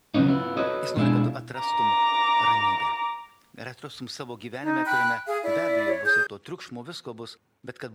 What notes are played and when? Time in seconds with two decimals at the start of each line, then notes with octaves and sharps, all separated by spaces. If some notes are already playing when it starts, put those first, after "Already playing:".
0.14 C#3 F#3 G#3 B3 C#4 D#4
0.28 B3 E4 F4
0.57 F#4 A4 B4 C#5 D#5
0.97 B2 G#3 D4 E4 F4 G#4
1.61 A#5 D6
4.64 D#4
4.86 G5 B5 F#6
5.27 G#4 F5
5.43 E4 D5
5.88 C#5
6.04 G#4 G6